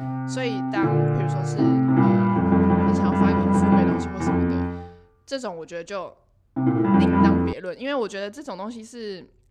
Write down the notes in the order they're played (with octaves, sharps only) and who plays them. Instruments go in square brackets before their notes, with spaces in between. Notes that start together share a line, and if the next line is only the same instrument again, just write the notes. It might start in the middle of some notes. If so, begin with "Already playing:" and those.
Already playing: [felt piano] C3
E3
A#2 D3
A2 C3
C3
G2 A#2
F2
G2
F2
G2
F2
G2
F2
G2
F2
G2
F2
G2
F2
G2
F2
G2
F2
E2
E2
F2
C3
A#2
A2
G2
F2
G2
F2 A2